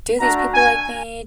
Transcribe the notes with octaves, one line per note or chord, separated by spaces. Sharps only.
A3 D4 F#4 A#5
G#5